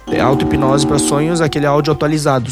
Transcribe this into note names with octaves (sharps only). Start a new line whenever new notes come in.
D#2 F4 F#5 G5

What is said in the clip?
É, Auto-hipnose para sonhos, aquele áudio atualizado.